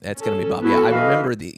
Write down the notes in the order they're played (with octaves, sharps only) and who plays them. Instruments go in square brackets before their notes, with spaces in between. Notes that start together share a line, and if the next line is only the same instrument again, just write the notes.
[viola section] C#4 A4
[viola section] B3 F#4 A4 [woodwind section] E4
[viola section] E3 [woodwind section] D#5 F5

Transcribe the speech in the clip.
That's going to be Bob. Yeah, I remember the.